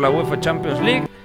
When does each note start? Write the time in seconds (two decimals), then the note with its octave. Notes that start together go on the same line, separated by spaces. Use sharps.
0.03 E2 B2 G3 G4
0.42 E2 B2 G3
0.71 D4
0.79 E2 D3 G3 E4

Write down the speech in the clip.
la UEFA Champions League